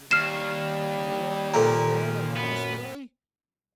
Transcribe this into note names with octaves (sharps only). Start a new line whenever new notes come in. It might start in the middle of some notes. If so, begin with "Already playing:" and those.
D#2 G3 F6 C7 E7
A#2 F3 A#3 A4 A#5
F#2 B3